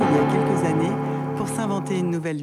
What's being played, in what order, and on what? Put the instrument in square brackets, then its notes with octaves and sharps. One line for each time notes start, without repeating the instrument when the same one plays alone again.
[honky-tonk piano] D2 A2 F3 [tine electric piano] D3 C4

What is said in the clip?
il y a quelques années pour s'inventer une nouvelle